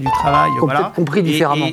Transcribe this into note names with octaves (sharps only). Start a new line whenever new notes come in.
A5
B5
A#5
F5
C6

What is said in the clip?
du travail. voilà. compris différemment.